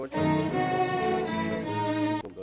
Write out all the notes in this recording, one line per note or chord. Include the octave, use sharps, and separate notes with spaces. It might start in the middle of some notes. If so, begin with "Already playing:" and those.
F#2 D#3 A3 D#4
E2 C3 D#3 F#3 F#4
F#2 E3 A3
F#2 E3 A3 E4
A2 G#3 D#4